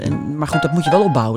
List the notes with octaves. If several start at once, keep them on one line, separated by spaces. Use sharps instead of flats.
C#4
C#4 F5
G5
C#4 G#5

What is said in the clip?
En, maar goed, dat moet je wel opbouwen.